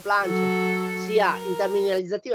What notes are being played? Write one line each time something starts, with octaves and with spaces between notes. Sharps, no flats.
F#3 A4
A#4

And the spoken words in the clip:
plance sia in termini realizzativi.